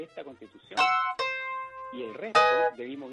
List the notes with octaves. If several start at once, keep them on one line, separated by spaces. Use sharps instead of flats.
F#5 C6 E6
C5
B4 D#5 G#5